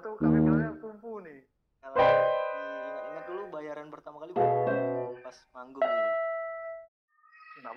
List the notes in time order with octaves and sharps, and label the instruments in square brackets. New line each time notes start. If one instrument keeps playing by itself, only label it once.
[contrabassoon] D#2
[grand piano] B4 C5 D5 D#5 G5 B5
[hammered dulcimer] B2 [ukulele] G#4 A4 F5
[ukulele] C#4 C5 E5
[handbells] E5